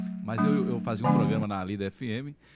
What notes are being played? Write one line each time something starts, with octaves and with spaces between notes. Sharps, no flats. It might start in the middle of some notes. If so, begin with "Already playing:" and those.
Already playing: F#3 A3
F#3 A3 D4
D3 F3 G#3 B3 D4 G#5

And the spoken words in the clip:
mas eu, eu fazia um programa na Lida FM